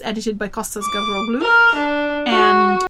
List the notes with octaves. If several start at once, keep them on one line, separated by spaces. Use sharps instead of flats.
D6
A#4
D4
F#4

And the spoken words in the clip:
edited by Kostas Gavroglu and